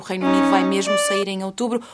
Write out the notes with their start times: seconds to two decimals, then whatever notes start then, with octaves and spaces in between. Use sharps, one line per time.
0.22 C#4 D#4
0.86 D5